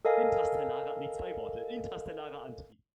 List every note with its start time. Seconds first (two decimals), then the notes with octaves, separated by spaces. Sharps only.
0.05 A4 A#4 D#5 F5 G#5